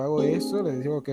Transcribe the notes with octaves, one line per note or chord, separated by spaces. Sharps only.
A3 C4 D4 G4 G#4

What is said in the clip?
hago eso, les digo que